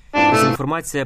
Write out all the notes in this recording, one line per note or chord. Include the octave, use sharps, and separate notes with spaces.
G#2 E3 G#3 C4 D4 F4
A3